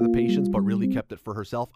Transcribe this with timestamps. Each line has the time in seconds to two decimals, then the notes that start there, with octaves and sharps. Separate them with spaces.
0.01 A#3 F4
0.29 G3
0.56 G3
0.84 C4